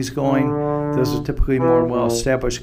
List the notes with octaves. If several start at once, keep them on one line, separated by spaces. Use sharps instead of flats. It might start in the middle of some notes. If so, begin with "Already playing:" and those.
D3
E3
A#2